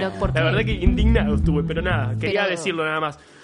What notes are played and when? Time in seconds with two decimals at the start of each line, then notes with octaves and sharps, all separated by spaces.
0.24 C3
0.57 B1
0.71 D4
0.86 B3
0.99 C2
1.15 G#3
1.33 D#2
1.44 E3
1.77 C#2
1.90 A2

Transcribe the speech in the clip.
¿Pero por La qué? verdad que indignado estuve, pero nada, quería Pero- decirlo nada más.